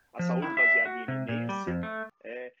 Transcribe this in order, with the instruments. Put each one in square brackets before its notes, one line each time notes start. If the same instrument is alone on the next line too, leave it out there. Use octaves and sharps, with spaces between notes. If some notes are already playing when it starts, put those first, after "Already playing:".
[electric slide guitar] F3
E4
E5
F#4
C3
A#2
G3
F2
A3